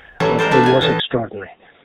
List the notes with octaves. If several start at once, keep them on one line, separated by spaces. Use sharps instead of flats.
E3 F#3 G3 A3 C#4
G#3 A#4 C5 D5
A3 D4 B4 E5 F5
B2 G#5
A2 E3 C#4 D#5 A5